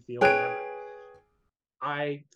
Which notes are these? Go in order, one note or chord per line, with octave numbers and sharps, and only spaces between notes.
G#4 B4 C#5 G5 D7